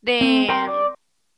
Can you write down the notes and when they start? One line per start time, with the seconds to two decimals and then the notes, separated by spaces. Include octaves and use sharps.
0.21 C4
0.49 A#4 G5 C6
0.67 D5